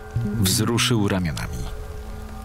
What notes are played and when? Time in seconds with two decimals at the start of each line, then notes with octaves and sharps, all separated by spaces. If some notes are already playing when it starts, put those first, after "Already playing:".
0.16 A#2
0.24 G#3
0.33 A#2
0.42 F#3
0.51 B2